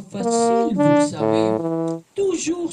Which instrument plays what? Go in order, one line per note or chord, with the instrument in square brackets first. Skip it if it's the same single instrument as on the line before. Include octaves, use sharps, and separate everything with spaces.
[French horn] A#3
D4
A2
E3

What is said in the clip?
facile, vous savez. Toujours